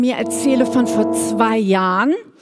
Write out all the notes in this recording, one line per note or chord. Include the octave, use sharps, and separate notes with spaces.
G#2 A3 A#3 E4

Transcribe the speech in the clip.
mir erzähle von vor zwei Jahren.